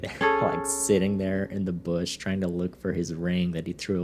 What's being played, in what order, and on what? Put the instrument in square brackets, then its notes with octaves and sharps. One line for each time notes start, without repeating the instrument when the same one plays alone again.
[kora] C#4 G#4 A4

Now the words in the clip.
They're like sitting there in the bush trying to look for his ring that he threw